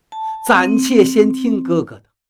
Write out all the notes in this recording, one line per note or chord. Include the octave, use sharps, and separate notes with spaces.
A5
C4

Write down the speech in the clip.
暂且先听哥哥的，